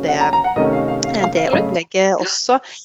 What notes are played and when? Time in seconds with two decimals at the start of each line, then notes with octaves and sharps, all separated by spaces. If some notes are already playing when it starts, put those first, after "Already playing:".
Already playing: C#3 F#3 A#3 C#4
0.08 F#5
0.21 A#5
0.33 A#5
0.44 F#5
0.56 C3 D#3 A3 C#4 D#5
0.73 F5
0.88 F5
1.04 F5
1.21 F5
1.37 F5
1.52 C#3 A3 D#5